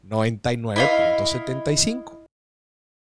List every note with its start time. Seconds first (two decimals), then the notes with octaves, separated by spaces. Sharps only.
0.76 E4 D#5 F5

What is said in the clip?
99.75.